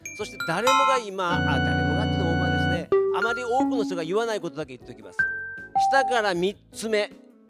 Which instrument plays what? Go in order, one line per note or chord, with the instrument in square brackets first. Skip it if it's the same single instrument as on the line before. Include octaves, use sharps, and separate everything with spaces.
[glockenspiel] D7
F6
A5 C6 E6 F6 C7 D#7
[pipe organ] F2 D3 B3 C#4 F#5 F#6
[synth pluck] G4
F6
C#4
[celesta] G6
G5